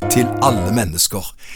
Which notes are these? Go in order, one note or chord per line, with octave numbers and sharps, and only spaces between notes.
G#2 F4
F4
G#2
F2
B3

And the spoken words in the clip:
til alle mennesker.